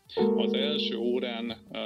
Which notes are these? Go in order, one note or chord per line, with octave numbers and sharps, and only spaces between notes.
G#3 A#3 F#4 A4 A#4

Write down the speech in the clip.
Az első órán